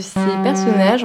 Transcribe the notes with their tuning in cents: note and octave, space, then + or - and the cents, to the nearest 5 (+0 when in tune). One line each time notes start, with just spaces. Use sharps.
G3 -40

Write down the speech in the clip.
ces personnages